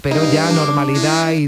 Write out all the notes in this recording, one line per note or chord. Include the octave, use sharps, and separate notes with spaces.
G2 A#3 D#4
D4
G#3 E4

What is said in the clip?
pero ya normalidad y